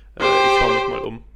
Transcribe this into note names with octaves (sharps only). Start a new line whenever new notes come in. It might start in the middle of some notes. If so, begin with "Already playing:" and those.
G4 C5